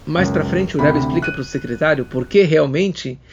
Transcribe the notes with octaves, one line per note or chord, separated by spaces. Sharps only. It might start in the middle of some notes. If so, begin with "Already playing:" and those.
C#2 F#2
D2 C3 B5
F#6 D#7